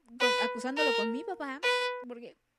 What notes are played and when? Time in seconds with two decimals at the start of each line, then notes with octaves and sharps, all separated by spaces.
0.20 B4
0.77 A#4
1.63 B4